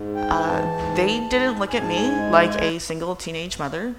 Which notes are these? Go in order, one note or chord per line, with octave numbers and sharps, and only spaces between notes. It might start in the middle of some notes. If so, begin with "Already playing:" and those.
Already playing: G#2
G5
E3
A5
G#2
G#2
G#2 G#5
A5
G#5
G#3